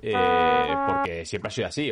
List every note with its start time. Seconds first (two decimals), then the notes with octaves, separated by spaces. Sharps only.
0.15 B3
0.70 C#4